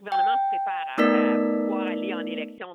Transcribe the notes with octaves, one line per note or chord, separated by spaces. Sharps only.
G5
A3 B3 D#4 A#4 D5 B6